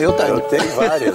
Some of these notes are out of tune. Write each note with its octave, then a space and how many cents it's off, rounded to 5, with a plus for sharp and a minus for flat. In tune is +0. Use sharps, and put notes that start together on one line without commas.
A4 -20 C#5 +25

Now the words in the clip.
Eu tenho. Eu tenho várias.